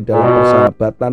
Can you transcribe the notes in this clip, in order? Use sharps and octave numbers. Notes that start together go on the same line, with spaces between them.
A#2
B2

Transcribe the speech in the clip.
dalam persahabatan,